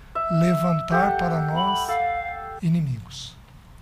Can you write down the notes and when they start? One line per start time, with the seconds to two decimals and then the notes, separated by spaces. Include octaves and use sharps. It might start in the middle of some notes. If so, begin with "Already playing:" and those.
0.15 E5
0.92 G4 A4 F#5
1.55 B5
1.88 A4 F5